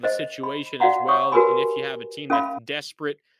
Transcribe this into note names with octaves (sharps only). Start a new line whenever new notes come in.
C5 D#5
B5
F#4 D5 F5 F#5 A#5
C#5 F#5 C#6 D#6
F#4 G4 A#4 B4 G#5 B5
C#4 A4 E5 F5 B5